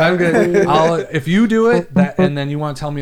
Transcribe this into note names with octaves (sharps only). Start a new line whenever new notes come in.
F3
F3
F#3
F#3